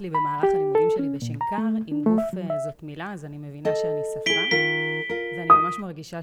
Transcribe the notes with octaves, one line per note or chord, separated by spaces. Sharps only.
B5
G4
A4
C#4
A#2
A#5
A3
D4
A3
E5
F#3
E5
A4 D#5
E4 G#4 B6 D7 G7
D#3 F4 A#4 B6
F4 A#4
D#6